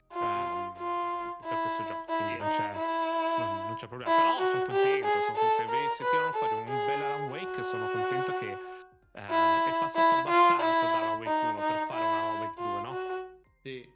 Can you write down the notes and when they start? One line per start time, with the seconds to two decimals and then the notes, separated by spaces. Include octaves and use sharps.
0.14 F4
0.78 F4
1.45 E4
2.09 E4
2.42 D#4
2.76 E4
4.07 E4
4.40 F#4
4.71 G4
5.05 G#4
5.37 A4
5.70 A#4
6.02 B4
6.35 A4
6.68 G#4
7.34 F#4
9.30 E4
9.96 E4
10.28 F4
10.60 E4
11.26 D#4
11.59 D#4
11.93 E4
12.58 F4
12.90 F#4